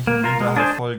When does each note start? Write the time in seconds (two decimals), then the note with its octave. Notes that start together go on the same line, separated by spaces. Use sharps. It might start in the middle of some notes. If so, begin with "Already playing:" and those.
0.07 A#3
0.24 F4 A#4
0.40 G#3
0.56 D4 G#4 C5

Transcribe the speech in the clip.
ich im Winter halt voll